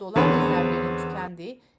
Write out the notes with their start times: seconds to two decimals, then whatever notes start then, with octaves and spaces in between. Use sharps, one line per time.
0.16 E2 D3 C4 B4 C#5